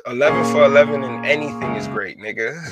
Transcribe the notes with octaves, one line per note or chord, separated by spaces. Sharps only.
A#2 A#3 C#4 G#4
F#2 C#3 G#3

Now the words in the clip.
11 for 11 in anything is great, nigga.